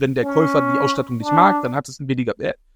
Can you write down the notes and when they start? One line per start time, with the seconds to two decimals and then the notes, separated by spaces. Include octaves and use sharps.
0.23 C#4
1.22 D4